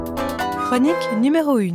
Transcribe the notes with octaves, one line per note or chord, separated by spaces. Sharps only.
A3 C4 C#4 D5
G2 D4 F#5 B5
D#6
E3 C5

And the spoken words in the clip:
Chronique numéro 1.